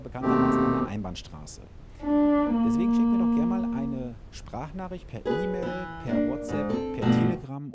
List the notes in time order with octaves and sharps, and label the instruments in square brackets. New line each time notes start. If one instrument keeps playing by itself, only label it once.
[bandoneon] D#2 B2 D#3 A3 C4 G4
[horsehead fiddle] D4
A#3
[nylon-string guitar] G#4 B4
E3
A#3 D4
G#2
C4 A4
G2 B2 F3 A3